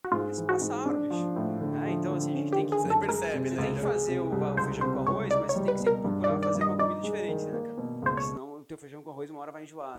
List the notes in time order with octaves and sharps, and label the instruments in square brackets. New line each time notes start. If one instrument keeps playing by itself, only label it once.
[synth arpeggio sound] F#4
[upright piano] G#2 [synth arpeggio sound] F4
[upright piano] E3
[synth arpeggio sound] F#4
[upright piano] G#2
D4
F3
A2
D3
F3
D3
C#4
[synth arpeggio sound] G4
[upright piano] D#3
[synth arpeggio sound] G#4
[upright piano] F#2
[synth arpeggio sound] A4
[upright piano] G#3 [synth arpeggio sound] A#4
[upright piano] C3
C#2
G#3
C3
C2
[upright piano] C#2 [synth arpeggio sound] C5
[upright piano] C3 [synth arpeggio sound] C5
[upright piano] C#2 [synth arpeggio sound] C#5
[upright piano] D#4 [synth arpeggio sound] D5
[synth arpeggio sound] C#5
[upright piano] G3
[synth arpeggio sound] B4
[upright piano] B2
[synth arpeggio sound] A#4
[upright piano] G2
[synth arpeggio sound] D5
[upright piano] D#3
[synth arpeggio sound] D5
[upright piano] G2
[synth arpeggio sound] D#5
[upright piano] D#4 [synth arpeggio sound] D5
[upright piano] G#3
D#3
A#3
B2
[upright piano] C#2 [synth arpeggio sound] C5
[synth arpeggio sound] C#5